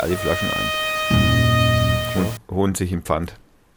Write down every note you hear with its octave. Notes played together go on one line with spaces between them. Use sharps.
D#5
D#1 F#2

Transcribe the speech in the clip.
alle Flaschen ein. Und holen sich im Pfand.